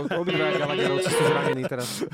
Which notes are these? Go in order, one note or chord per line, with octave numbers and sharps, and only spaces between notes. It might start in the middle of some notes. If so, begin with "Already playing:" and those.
F#3
F#3 F#4
E3 F3 A#4 B4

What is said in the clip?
obidva Gallagherovci sú zranení teraz.